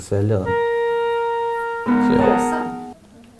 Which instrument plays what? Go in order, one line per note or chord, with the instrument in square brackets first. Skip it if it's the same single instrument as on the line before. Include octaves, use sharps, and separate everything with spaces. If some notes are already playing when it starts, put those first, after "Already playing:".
[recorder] A#4
[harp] G#2 B3 [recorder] A#4
[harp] G#4 F#5 A5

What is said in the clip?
svälja den. Så jag, Påsen?